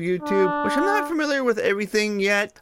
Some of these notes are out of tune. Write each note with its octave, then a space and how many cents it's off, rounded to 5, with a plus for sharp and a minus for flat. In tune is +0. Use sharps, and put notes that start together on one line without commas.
D4 -5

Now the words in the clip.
YouTube, which I'm not familiar with everything yet.